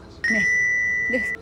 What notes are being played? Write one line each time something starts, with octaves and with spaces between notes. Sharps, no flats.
A#6 B6